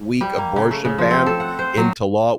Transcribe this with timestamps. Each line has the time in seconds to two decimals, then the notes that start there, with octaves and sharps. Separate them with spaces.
0.21 G3
0.38 A#3
0.56 C#3
0.71 A3
0.85 C#3
0.98 F3
1.11 C4
1.26 A4
1.40 F#5
1.59 C5
1.77 F#3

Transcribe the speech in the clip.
week abortion ban into law.